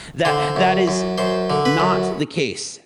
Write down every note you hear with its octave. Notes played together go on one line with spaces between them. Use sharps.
D3 C5
F#2
F#2
F#2 C5
D3
B4
F#2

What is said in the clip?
That, that is not the case.